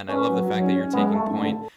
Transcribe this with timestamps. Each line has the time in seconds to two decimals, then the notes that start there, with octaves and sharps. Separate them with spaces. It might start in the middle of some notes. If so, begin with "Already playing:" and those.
0.09 C#4 B4
0.25 F#3
0.43 F#3
0.60 C#4
0.76 C#4
0.93 G#3 B3
1.09 A4
1.15 A3
1.27 A2
1.38 D3
1.44 A4